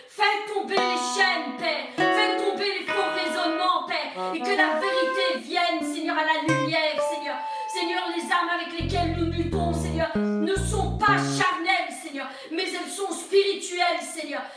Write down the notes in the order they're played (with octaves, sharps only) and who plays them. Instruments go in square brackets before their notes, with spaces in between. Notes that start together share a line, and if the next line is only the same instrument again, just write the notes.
[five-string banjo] B3
[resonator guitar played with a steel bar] E4 F#4 C#5
[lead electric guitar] D#4 B4
[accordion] F#3
B3
D#4
C5
[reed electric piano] D4
[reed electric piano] C#3 [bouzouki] C5
[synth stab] D5 [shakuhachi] A5
[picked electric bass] F1
D#2
G#3
A#1
C#3